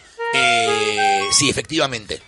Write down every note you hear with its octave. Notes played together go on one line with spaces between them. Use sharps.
A#4
F5
G#4
G5
C#6